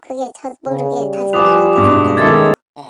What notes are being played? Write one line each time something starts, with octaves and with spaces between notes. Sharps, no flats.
C#3
G3
F3 F4 B4 G#5 D6 D#6 F#6 F7
G2 B2 G#3
D#3 G#3 A#3 C#4 A4 E5 G#6 A6